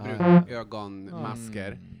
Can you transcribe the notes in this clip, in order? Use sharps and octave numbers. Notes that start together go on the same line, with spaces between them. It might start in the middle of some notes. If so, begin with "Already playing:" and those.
F3